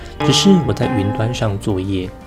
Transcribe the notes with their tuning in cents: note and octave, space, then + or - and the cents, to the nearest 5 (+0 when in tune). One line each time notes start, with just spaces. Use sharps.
D3 +25 G#5 +0
C4 -25 G#5 +0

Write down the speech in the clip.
只是我在云端上作业。